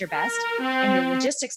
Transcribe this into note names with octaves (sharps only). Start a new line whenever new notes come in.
A#4
C4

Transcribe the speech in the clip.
your best. And your logistics